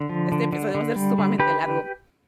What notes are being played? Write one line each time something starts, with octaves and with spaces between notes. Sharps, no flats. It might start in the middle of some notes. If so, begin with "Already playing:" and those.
Already playing: D3
F3
D3
D3
D3
G3
D3
D3 G4 B4